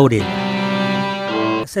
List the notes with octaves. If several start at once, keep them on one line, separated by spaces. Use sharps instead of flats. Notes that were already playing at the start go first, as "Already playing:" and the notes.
C2 F#3 G3
A2 A#4 C6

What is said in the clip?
orelha. Essa